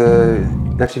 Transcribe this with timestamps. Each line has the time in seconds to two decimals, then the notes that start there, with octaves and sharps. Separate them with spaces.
0.06 A#1 D#3 F#3 G#3
0.35 D#1 C2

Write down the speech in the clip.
e, inaczej